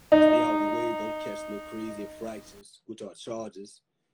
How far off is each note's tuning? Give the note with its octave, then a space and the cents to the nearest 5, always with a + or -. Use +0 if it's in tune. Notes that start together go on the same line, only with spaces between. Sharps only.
D#4 -15